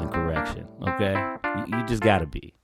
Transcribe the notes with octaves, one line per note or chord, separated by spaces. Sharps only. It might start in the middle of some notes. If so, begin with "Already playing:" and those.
Already playing: A2 G3
C4
A#3 D4
C4
C4 E4
D4 F4
E4 G4
F4 A4